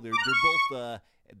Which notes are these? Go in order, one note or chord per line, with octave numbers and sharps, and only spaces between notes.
D6
A#5
F#6
F6
C#6